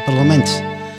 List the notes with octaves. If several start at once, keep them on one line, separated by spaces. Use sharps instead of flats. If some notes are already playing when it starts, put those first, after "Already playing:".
Already playing: A3 A4
G2 D3 G3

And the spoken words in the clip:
парламент.